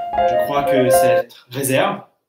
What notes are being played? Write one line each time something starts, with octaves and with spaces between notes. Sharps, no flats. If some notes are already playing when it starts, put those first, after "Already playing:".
Already playing: F5
G#5
C5 F5
D#5
F5
C5
D#5
C5
F5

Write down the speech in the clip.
je crois que cette réserve